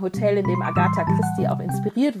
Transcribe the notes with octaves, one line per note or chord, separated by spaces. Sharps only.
B2 G3
B2 G3 B5
C6
D6
A2 E3 G3 E6
C6
B5
A2 E3 G3 A5
F#5
C3 G3
C3 G3 G5